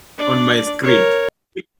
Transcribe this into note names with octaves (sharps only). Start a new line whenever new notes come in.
D4 D5
A#4 C#5